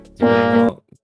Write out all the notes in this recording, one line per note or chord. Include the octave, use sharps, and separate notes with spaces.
A#2 A#3